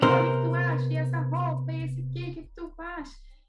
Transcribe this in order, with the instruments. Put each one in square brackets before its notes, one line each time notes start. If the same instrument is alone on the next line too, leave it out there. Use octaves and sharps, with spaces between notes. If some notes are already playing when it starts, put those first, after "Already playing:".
[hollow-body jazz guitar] C3 B3 A#4 C5